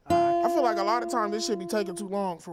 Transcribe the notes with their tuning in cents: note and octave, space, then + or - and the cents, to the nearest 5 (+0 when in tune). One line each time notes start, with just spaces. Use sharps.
F4 -30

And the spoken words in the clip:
ah, I feel like a lot of times this should be taking too long for